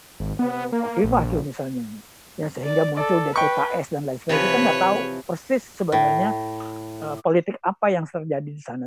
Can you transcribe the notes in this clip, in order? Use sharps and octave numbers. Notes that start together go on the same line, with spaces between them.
G#1
B3
A#3
A#1
D5
A4 D5
B4 G5 C#6
C3 E3 F3 B4 C#5
A2